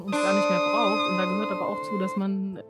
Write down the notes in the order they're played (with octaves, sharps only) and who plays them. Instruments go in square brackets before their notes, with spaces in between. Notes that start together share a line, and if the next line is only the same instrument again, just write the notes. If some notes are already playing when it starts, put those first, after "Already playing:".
[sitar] D4 [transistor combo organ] C5 [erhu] D#6